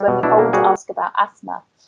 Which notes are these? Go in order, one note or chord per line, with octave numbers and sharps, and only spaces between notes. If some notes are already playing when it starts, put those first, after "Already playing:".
Already playing: G3
B2
B2 D4 E4
A#3
G3 F#4 G#4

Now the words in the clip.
when we hold Ask About Asthma,